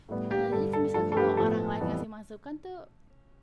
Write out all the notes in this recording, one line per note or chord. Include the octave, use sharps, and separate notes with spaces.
A2 G3 B3
G4
G2 D3 G3 A4
A4
G2 F3 A3 A4
A4
G4 B4
A2 F3 B3 A4
F2 E3 G3 B3